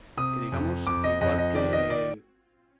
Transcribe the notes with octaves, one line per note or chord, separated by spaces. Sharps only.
C3 D#6
F2
F2 D6
D#5
F2 D#5
D#5
D#3 D5
D#5
D5